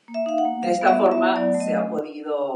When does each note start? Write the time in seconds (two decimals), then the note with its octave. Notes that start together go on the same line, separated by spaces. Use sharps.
0.08 A#3
0.14 E5
0.26 D#4 F5
0.38 F#5
0.45 A#3
0.63 G3 F5
0.81 B3
0.88 E5
1.00 E4
1.12 E5
1.18 B3
1.36 F#3 D5
1.54 A3
1.60 D#5
1.73 A3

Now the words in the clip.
De esta forma se ha podido